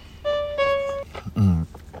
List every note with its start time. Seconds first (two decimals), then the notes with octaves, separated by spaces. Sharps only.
0.25 D5
0.59 C#5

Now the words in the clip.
うん、